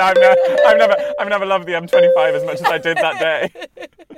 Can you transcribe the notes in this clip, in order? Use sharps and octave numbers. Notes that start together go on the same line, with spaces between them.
C5
D5
C5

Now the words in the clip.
I've, ne- I've never, I've never loved the M25 as much as I did that day.